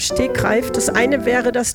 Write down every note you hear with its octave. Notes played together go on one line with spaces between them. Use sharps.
F#3 D5
C5
B3 B4
A4 C5
B3
A4 C5
F#3
G4 B4
G2 F#4 A4
E4 G4
G3
E4
C4